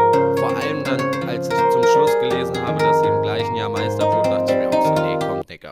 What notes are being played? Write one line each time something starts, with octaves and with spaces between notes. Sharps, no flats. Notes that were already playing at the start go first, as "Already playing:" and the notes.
Already playing: G#2 F3 G#4 A#4
C#3 C5
C#5
C4
C#5
C#3 C5
C#5
C5
F3
A#4
A#3 C5
A#4
G3
G#4
F2 G4
G#4
D#3
A#4
G#2
A#3
G#2 C5
D#4
F3
C4
G3 C4
D#4
D#3
F4
G4